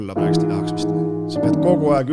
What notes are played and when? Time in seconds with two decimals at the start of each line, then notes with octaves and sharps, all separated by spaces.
0.16 G#2 E3 F4
0.79 G#2 E3
1.36 D4
1.43 F#2 D#3 D#4
1.58 D4
1.75 D#4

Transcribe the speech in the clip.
olla praegust ei tahaks vist või? Sa pead kogu aeg